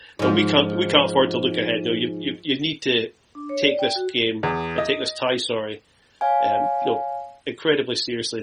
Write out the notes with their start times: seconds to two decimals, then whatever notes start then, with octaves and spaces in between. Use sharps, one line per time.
0.19 G#2 F3
3.35 D4
3.49 C#5
3.64 D5
3.79 G5
3.96 F#4
4.43 E2
4.78 D#5
6.21 C#5 F5 G#5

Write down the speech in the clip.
no, we can't we can't afford to look ahead. No, you you, you need to take this game and take this tie. Sorry, um, no, incredibly seriously.